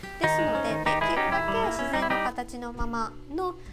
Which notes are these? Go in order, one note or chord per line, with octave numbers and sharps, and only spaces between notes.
D#3 D#4
G#3
C#4
D#3
D#3 D#4 G4
G#3 E4 G#4
C#4 D#4 G4
D#3 E4
G3
A#3
C#4
G3 D#4
E4
G3 D#4 G4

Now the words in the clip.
ですのでできるだけ自然の形のままの